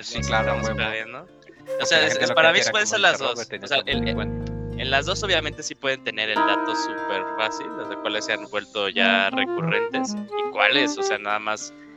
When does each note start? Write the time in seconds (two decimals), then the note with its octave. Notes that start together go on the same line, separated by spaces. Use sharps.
0.18 C#2 C#5
1.68 C5
3.92 G#1 D#3 F3 A#3
6.36 D#4 E4 A#4
8.93 A#3
9.31 C4
9.46 F4
9.59 E3
9.73 A#4
9.93 C4
10.07 G#3
10.30 G#4
10.58 C5
10.74 D4
10.97 G4